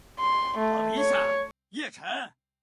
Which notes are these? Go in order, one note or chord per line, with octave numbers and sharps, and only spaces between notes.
C6
A3
C#5